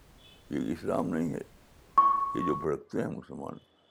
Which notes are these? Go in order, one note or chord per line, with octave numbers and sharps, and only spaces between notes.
C#6